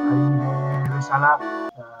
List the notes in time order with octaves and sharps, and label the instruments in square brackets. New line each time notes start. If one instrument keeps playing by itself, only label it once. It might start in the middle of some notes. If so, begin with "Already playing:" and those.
Already playing: [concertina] B3 F#4 D5 F#5 [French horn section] D4
[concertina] A3 D4 F#4
D4 B4 F#5
[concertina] A3 F#4 D5 F#5 [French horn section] E4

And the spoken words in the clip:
Adibide bezala, e,